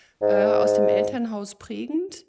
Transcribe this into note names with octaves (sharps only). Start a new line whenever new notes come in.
G#2